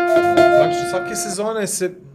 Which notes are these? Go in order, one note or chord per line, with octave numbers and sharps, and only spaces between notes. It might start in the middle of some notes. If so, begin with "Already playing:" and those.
Already playing: F4
E5
F4
F5
F4 E5
D#5